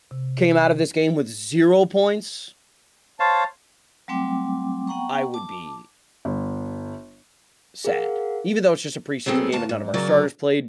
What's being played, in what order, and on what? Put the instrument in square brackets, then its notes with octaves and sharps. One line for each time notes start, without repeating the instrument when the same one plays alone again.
[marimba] C3
[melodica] C5 C#5 F5 [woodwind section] A5
[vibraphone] F#3 G3 A3 C4 G5 D6
B3 F#5 G5 A#5 C#6
A5 D6
[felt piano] G1
[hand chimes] G#4 A#4 F5 F#5
[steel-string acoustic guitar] F#3 B3 C4 G#4 A4
D2 A#3 B3 A5
G#2
C#3 F#3 A#4 D5